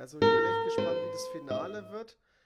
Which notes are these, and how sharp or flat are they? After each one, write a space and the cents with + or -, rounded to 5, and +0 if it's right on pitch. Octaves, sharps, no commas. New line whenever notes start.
A#4 -30
C5 -35
D#5 +40